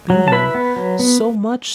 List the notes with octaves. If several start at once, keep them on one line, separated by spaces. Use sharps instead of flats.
F#3
A5
E4 B4 B5
B3
F#3
B3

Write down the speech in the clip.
being, so much